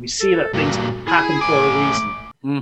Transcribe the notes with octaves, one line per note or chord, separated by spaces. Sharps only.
A4
G2 A#2 F#4
E4 G#4
A2 G#5 D6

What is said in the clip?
We see that things happen for a reason, mm-hmm.